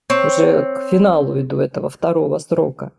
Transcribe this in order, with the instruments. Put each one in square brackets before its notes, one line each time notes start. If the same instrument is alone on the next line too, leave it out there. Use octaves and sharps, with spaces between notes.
[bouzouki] C4 C#5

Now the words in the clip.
уже к финалу иду этого второго срока.